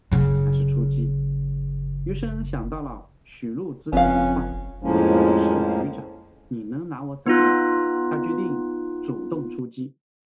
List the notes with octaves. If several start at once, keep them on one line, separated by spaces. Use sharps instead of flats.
F#1 C#3
F#1 F2 B3 C#4 F5
F2 A2 F3 G#3 A#3 C#4
B3 D#4 F4 F#6